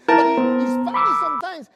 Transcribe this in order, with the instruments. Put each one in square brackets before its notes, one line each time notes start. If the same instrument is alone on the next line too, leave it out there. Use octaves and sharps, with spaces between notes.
[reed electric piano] E4 [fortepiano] A#4 A5
[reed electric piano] B3 C5
B5 D6 E6